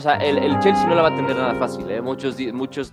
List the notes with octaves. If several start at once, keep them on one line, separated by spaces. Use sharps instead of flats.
G2 A#4
G3 C4
G2 G#4
G3 C4
C#3 A#4
G3 C4 F4 G#4
C#3 A#4
G3 C4 F4 G#4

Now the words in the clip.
sea, el, Chelsea no la va a tener nada fácil, ¿eh? Muchos, muchos